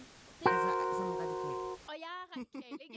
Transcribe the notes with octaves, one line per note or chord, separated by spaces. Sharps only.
F#4 A#4 C5